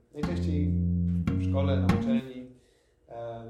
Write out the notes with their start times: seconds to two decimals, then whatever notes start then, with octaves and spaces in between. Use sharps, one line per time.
0.23 F2
1.27 F#2
1.89 A#3